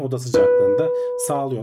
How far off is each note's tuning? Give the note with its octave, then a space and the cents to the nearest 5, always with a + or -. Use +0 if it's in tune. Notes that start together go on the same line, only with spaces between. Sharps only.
B4 -5